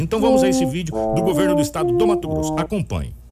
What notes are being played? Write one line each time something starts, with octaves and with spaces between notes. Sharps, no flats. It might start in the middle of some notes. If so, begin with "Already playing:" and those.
C4
A2
D4
F4
D#3